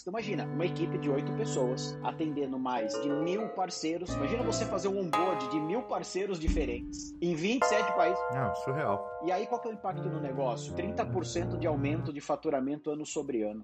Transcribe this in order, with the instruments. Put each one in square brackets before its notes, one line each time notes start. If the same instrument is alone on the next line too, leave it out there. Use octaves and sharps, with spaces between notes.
[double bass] D3 B3
[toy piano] D4 D#4 C#5
E4 A4 B4 C6
D4 E4 G#4 C5 E5
G#5
A#4 F5 F#5
[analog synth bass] A#1 [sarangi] C4 [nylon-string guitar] C#4 [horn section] D5 D#5
[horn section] G2 E5 [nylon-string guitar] E4 F4
[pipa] G#3
[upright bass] D4
[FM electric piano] B4 D#5 F5 A5 C6 F6
[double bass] D3 F3
D3
F2
A#2
A#1 F2
B1 C#3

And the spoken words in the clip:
Então, imagina, uma equipe de oito pessoas atendendo mais de mil parceiros. Imagina você fazer um onboard de mil parceiros diferentes em 27 países. Não, surreal. E aí, qual que é o impacto no negócio? 30% de aumento de faturamento ano sobre ano.